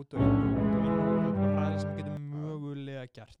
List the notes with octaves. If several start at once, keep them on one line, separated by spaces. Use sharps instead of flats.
F1 B1 A2 D3 C#4
E3 G#3
G2 G3